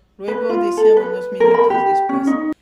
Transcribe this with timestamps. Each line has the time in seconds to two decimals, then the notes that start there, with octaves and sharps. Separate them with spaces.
0.28 B4
0.49 F4
0.77 A4
0.97 B4
1.40 A#4
1.54 B5
1.70 G4
2.09 C#4
2.27 D#4